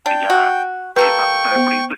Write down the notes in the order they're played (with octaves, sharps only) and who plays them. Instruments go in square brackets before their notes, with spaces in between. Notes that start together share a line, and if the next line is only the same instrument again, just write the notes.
[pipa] D4 [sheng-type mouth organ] G5
[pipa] F#4
[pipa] G3 A#3 A4 [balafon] B4 [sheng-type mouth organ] G5 C#6
[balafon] B3 C5